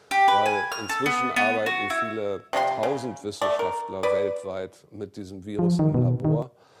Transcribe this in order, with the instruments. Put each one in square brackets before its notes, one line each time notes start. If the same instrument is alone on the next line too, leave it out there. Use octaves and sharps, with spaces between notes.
[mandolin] G4
B4
G#5
F6
A4
B3
B3
F#4
E4
[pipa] C3 F3 C#4 C6
C#3
A3 D5
A#4
B4 D5
[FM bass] F3
D#3
B2
D#3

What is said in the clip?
Weil inzwischen arbeiten viele tausend Wissenschaftler weltweit mit diesem Virus im Labor,